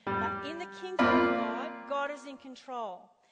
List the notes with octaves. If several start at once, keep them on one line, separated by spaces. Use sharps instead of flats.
G3
A#3 C4 F4 D5 B5